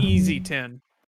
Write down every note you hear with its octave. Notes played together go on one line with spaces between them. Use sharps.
F#3
F#2
F#3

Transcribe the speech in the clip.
easy ten.